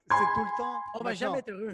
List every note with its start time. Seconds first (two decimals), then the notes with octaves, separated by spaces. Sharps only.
0.10 G#5 B5 C6 G#6